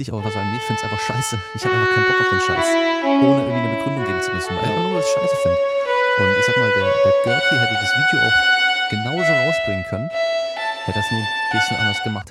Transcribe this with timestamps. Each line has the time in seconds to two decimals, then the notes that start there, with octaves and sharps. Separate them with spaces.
0.20 A4
1.63 F#4
2.57 E4
3.03 C#4
3.52 E4
3.98 F#4
4.46 A4
4.92 C#5
5.87 B4
6.82 C#5
7.28 F#5
7.76 F#5
9.18 E5
10.12 E5
10.59 A5
11.53 F#5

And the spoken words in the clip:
ich aber was sagen, nee, ich finde es einfach scheiße. Ich habe einfach keinen Bock auf den Scheiß. Ohne irgendwie eine Begründung geben zu müssen. Weil Ja. einfach nur, weil ich es scheiße finde. Und ich sag mal, der, der Görki hätte das Video auch genauso rausbringen können. Hätte es nur ein bisschen anders gemacht,